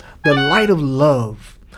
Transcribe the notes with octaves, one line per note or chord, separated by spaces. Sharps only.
G#5
D5
F#5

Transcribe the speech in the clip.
the light of love,